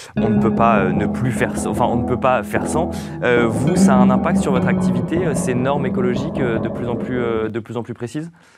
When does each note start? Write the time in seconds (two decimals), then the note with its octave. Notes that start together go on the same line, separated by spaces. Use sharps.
0.16 C#2 C#3 G#3
0.36 C#2 C#3
0.57 C#2 C#3
0.77 D#2 D#3
0.96 E2 E3
1.36 D2 D3
1.57 E2 E3
1.77 E2 E3
2.56 E2 E3
2.94 D3
3.05 D#3
3.15 E3
3.26 F3
3.36 D#2 D#3 F#3
3.56 E2 E3
3.67 F#3
3.76 F2 F3 G3
3.95 E2 E3
4.07 D3
4.16 D#2 D#3 F#3
4.27 G3
4.36 D2 D3 F#3
4.55 G#1 G#2 F#3
4.77 F#1 F#2
4.96 F2 E3
5.16 F#1 F#2
5.35 F#1 F#2 F3
5.56 F2
5.76 E2 G3
5.96 F2
6.15 F#1 F#2 G#3
6.36 G#1 G#2
6.56 F#1 F#2
6.75 F2
6.88 E2
6.95 F2
7.16 E2